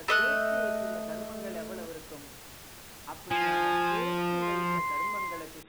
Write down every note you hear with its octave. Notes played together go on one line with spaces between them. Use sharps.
A3 D#5 F#6
F3 G#5
C6